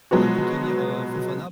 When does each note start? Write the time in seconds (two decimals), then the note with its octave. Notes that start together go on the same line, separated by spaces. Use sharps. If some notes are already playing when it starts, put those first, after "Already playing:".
0.11 B2 F3 F#3 G#3 B3 F#4